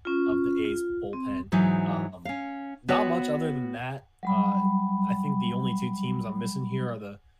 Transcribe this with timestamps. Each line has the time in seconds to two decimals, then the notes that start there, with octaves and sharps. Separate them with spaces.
0.05 C#4 F4
0.65 F4
1.13 C4
1.52 G#2 E3 F#3 D#4
2.25 C#4 F5
2.88 B3 F#4 B4 C#5 G5
4.23 F#3 G3 B5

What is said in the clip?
of the A's bullpen. Um, not much other than that. Uh, I think the only two teams I'm missing here are the